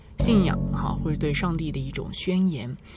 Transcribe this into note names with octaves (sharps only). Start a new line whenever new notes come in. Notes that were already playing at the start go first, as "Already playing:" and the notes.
F#1 D2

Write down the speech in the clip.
信仰哈，或者对上帝的一种宣言，